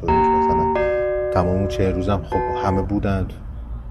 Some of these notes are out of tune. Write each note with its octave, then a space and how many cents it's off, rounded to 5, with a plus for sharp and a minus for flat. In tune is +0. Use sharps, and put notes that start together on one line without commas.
A#3 +0 G4 -25 A#5 -15
F#4 +0 D5 +30
F#4 +0 B4 +0 A5 -20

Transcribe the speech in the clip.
و اینکه مثلا تمام اون چه روزم خب همه بودند.